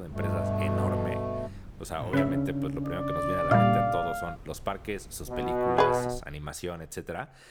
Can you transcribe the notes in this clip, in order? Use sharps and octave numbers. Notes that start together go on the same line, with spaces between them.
G2 B2 A3
C#3 C#4 D4 B4 E5
D5
A#2 G3 F5
B2
G#4 B4